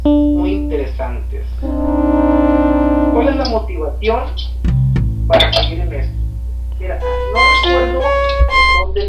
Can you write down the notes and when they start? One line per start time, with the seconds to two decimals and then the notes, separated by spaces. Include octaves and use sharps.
0.05 D4
1.64 C4 D4 D#4
4.64 C3 G3
4.96 A1
7.02 B4
7.36 C6
7.66 F4
8.02 C#5
8.50 C6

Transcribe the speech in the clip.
muy interesantes. ¿Cuál es la motivación para seguir en esto? No recuerdo dónde